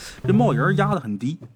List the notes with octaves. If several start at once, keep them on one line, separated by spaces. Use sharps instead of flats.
C3
D3